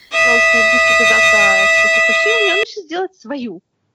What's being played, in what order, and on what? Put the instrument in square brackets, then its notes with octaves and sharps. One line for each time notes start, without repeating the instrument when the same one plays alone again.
[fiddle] E5 D#6